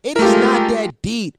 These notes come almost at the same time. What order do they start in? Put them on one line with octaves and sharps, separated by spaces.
A#4 A3 G4 F4 G#3